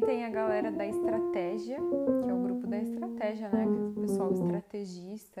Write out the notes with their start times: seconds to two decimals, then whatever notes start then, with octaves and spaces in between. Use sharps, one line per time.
0.02 A4
0.32 G4
0.47 F#4
0.61 D#4
0.75 E4
0.91 F4
1.03 E4
1.11 F4
1.78 F4
1.92 C#4
2.07 C4
2.22 B3
2.66 A#3
3.53 A3
3.65 G#3
3.75 G#3
3.97 G#3
4.08 G3
4.19 G3
4.30 F#3
4.41 F3